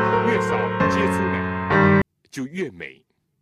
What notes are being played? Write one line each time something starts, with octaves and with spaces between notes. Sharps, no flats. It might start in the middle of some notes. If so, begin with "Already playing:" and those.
Already playing: A2 F#3 A3 C5
A#4
C5
A#4
C5
F#2 F#3 A3 C5
G2 D#3 G3